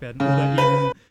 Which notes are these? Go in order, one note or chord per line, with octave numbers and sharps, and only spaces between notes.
C#3
B4